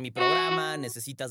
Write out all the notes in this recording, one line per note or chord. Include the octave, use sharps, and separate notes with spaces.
F#4